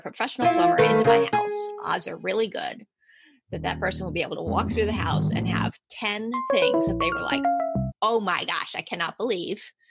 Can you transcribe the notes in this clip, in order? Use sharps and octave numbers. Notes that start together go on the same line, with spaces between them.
E4 F4
D#3 A3 B4
C#3 A#4
G#4
D#1
F2 G#3 C#4
E2 A#3
F2 A2
G#2 D#3 G3
B1 A2 F3 A3
C6
C#5
B4
E4
A#1
C#6
F6
C#4
F5
E5
C2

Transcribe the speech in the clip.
professional plumber into my house odds are really good that that person will be able to walk through the house and have 10 things that they were like oh my gosh, I cannot believe